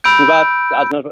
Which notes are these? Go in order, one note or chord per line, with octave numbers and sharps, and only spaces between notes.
B5 E6 G6 D7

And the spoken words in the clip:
بعد از